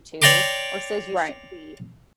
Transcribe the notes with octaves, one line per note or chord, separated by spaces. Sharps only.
C#5 D5 G5 A#5 C6 D6